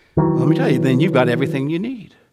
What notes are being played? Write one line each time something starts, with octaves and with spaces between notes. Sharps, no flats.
D#3 E3 F#3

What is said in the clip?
Well, let me tell you, then you've got everything you need.